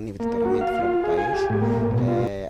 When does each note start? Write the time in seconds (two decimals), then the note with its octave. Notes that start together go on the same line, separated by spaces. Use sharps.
0.20 A#3
0.45 F#4
0.61 F5
0.80 F4
1.04 G#4
1.17 G#5
1.33 G4
1.50 A2
1.62 A#3
1.77 A2
1.91 B2
2.08 F4